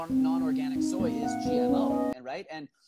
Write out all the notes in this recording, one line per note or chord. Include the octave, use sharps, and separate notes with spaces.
C4
C4
D#4
A#3
F#5
B3
C#4
D#5